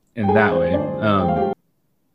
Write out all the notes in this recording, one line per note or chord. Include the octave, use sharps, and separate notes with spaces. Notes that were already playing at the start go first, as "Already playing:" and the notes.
G5
G#2 G#4 G#5
C4 C5
D#3 D4 D5
G#2 G5
F5
G4 G5